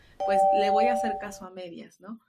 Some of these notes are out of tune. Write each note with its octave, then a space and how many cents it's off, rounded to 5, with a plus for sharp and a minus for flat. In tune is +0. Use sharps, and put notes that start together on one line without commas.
D5 +0 G5 -20